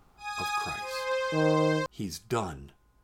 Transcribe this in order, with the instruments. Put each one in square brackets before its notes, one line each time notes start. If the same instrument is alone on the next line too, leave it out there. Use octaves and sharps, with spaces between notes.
[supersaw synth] G#5 D#6 D#7
C5
[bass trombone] D#3